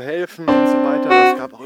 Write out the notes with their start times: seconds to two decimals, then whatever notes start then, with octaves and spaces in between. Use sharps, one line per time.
0.48 C4 D4
1.10 F#4